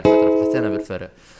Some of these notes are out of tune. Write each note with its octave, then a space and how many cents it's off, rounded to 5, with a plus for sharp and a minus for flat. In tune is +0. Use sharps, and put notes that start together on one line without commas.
E4 -45 G#4 +35 C5 -35